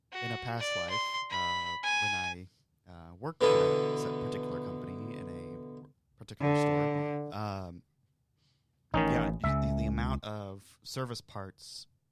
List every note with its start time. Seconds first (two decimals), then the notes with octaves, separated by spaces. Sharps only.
0.13 F#4
0.58 D5
0.90 C6
1.30 B5
1.83 G#5
3.41 B2 D3 E3 B3 A4 G#5
6.41 D3
8.94 A1 D#3 C#4 D#4
9.44 C#2 C#3 E5